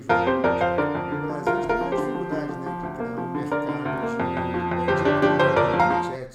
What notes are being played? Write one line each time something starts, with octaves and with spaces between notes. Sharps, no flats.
F2 F4 A#4
C4 G4 C5
F2 A#4 D5
F2 C5 F5
D3 A#4 D5
F2
D3
F3
D2 F4 A#4
D2
F4 A#4
F3
G4 C5
D3
F3
D3
F3
F3
D2
A#3
F3
D3
D3 A#4 D5
D3
D2
A#3
F2
F2
F3
F2
G1 G4 C5
G1 D4 G4
F3 D4 G4
G1 G4 C5
F2 A#4 D5
F3
F5 A#5
F3